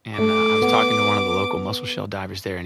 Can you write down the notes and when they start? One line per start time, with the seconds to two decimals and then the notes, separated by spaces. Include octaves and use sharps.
0.18 A3 D6
0.62 B3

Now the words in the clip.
And uh, I was talking to one of the local mussel shell divers there, and